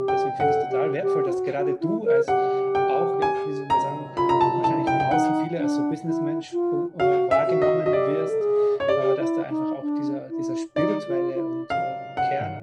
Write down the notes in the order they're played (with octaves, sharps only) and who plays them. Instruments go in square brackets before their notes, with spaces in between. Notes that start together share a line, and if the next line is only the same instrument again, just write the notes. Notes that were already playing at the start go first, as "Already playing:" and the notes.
Already playing: [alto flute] G4
[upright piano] G5
[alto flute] A4 [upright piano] F#5
[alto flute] G4
G4
F4
F#4
F#4
E4
A#4
[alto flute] G4 [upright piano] F#5
[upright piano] G5
G#5
A#5
[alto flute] F4 [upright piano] B5
[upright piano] A#5
A5
[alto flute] F4
[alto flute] E4 [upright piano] A5
[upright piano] G5
G5
[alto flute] D#4 [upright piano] F#5
[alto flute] D4
E4
F4
[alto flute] F#4 [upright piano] F5
[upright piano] E5
[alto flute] F#4
[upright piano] D#5
[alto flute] F#4 [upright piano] D#5
[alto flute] G4 [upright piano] D5
[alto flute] A4
G#4
[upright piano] C#5
[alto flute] G4 [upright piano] D5
[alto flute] G#4
G4
E4
D#4
D4
E4
[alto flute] D#4 [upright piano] D5
[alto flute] F4
F4
E4
[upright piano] F5
F#5